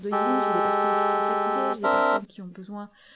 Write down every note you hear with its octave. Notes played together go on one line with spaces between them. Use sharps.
G#3 G4 A4
C4 D4 A#4 E5